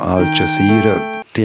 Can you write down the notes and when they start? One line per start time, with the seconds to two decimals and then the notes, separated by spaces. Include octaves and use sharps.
0.19 D#3 G5
0.69 A3